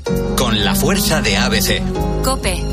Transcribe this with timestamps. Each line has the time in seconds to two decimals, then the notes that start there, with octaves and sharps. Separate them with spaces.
0.22 G#3
0.56 G3
0.89 G#3
1.23 G3
1.57 F#3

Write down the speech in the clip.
Con la fuerza de ABC. Cope,